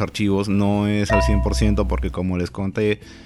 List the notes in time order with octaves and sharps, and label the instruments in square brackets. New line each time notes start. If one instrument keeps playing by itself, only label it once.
[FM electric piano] B1 [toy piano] E5 B5